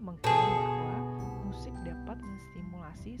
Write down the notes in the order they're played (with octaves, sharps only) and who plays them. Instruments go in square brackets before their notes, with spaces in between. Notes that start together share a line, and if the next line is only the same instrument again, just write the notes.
[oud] B2 [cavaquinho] G#4 A4